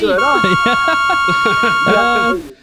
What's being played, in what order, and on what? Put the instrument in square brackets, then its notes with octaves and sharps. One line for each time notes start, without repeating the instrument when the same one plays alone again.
[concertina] C#6 F6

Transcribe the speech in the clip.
døra! uh,